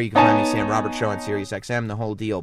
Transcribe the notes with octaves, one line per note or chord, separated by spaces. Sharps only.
B3 D#4 C#5 G#5 A5